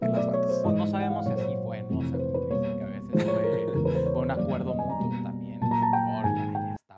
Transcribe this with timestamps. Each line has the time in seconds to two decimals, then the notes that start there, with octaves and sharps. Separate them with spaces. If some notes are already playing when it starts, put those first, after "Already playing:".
0.01 B2 F#3 A3 E5
0.17 D5
0.33 C#5
0.49 C5
0.64 G#2 E3 G#3 D#5
1.00 F#5
1.10 F5
1.26 A#2 F#3 A#3 C#5
1.36 C5
1.41 C#5
1.89 F2 C3 E3 A3
2.14 B4
2.19 C5
2.34 B4
2.51 B2 G3 A#3 C#5
3.13 A2 F3 G#3 C5
3.28 C#5
3.44 A#4
3.59 A#4
3.75 E2 C#3 E3 G#3 A#4
3.85 B4
3.95 C5
4.06 C#5
4.37 F#2 D#3 G3 A#3 D5
4.68 D#5
4.79 G#5
4.89 A#5
4.99 B2 G3 A#3
5.61 A#2 F#3 A#3 A5
5.71 A#5
5.82 A5
5.93 G5
6.24 G#2 D#3 G#3 G#5
6.55 G5